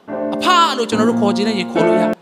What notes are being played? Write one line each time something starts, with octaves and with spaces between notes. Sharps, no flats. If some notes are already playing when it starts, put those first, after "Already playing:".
A3 D4 G4 C5
A#2 F3 A#3
F3 A3 D4 A4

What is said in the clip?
အဖလို့ကျွန်တော်တို့ခေါ်ခြင်းနဲ့ရင်ခေါ်လို့ရ